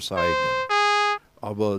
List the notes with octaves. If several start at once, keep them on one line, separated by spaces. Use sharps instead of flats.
C5
G#4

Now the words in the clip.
zeigen. Aber